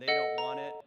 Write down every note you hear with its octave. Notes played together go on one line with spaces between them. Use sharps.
A4 D#5 F#5
A#5